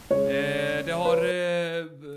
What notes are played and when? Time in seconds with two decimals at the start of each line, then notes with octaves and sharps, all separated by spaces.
0.11 C#3 G#3 C#5
1.05 B4